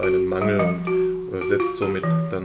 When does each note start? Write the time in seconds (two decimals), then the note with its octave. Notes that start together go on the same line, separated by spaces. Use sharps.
0.03 F#4
0.42 G3
0.59 F3
0.87 F#4
1.41 F#4
1.60 F4
1.82 G4
2.03 E3